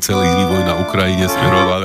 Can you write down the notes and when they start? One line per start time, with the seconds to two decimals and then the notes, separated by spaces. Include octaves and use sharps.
0.10 B3 D6
0.49 D4 F4
0.86 A3
1.25 C#4 F4 A4
1.56 D6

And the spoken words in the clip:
celý vývoj na Ukrajine smeroval